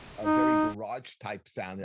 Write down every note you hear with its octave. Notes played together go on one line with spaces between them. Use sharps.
D#4